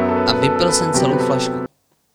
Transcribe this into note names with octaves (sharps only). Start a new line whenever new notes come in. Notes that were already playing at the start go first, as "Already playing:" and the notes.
Already playing: F#2 F#3 B3 E5
A4
B4
B4
A4
A4
B4
A4
C3 F#3 B3 G4
C5
B4
A4
A4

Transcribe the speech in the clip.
a vypil jsem celou flašku.